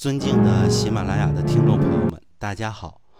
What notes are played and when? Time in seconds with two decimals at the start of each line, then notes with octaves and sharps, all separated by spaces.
0.18 C2 F#2 A#2 D#3 F#3 G#3
0.58 C#3
1.00 C#2 D3
1.40 A#2 D3 F3 G#3 A3
1.74 G2 A#2 C#3 F3 G3 A3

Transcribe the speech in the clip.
尊敬的喜马拉雅的听众朋友们，大家好，